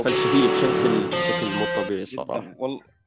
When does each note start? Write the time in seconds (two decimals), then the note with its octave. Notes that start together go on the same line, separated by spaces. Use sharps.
0.09 D3 F#3
1.12 C5 A5